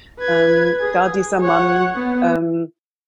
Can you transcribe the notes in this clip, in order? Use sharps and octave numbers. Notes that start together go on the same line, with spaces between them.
B4 G#6
G#4
C#5 F#5
B3